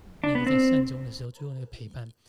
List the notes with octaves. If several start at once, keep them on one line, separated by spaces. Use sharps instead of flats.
D4
B3
C4